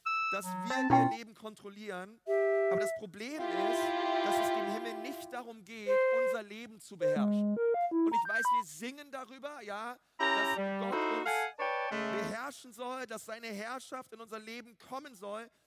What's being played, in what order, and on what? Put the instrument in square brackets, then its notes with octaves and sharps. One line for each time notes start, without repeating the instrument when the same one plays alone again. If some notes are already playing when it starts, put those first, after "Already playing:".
[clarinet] E6
F#3
[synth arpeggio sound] C4 [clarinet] A5
[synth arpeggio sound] B2 C#4 [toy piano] E4 G5 [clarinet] F4
[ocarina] G4 [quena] E5
[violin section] E4 F4 G4
[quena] C5
[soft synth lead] C5
G#3
A#4
F5
E4
A#5
G6
B5
[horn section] C#4 E4 G4 A#5
G3
D#4 E4 F#4 A4 C5
A4 F5 F#5 G#5
B4 C#5 D5 G5 A5
C#3 G#3 A3